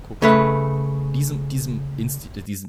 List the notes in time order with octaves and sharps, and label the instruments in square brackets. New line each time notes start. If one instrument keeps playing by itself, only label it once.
[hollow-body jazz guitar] C#3 A3 B4